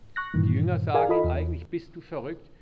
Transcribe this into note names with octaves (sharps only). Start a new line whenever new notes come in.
C#6 F#6 A#6
G2 A#2 D#3 E3
G#4 A#4 D5 F5 G#5
F4 A4 D#5 B5
E2